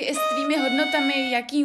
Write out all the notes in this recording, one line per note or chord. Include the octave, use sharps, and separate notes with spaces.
D#5
F#5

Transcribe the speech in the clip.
i s tvými hodnotami, jaký